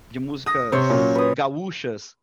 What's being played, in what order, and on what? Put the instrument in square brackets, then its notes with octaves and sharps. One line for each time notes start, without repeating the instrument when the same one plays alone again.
[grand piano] D#6 A#6
[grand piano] C3 [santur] C5 C#5
[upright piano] A#2 F#3 [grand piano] C#4
[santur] B4 D#6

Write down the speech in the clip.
de músicas gaúchas